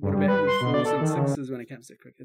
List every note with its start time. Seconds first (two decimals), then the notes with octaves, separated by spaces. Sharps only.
0.02 G2
0.14 G3
0.28 B4
0.47 C6
0.61 B2
0.74 D5
0.85 A4
1.00 D#3
1.16 C#3